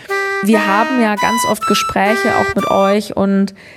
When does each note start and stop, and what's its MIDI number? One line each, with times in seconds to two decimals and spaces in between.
0.09 0.42 67
0.52 1.06 63
1.17 1.52 83
1.62 1.90 88
2.06 2.51 67
2.59 2.91 86